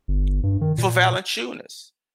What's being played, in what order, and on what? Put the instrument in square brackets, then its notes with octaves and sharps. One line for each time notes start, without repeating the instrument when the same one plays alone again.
[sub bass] G1
G2
D#3
A#2